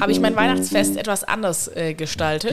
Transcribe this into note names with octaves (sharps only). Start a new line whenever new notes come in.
F#2
F#2
G2